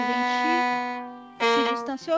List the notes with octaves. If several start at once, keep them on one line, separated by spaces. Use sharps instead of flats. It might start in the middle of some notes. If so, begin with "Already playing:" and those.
Already playing: B3
A#3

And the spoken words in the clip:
gente se distanciou,